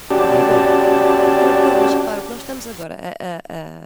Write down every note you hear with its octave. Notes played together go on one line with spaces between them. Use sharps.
C#4 F#4 G4 D5 A5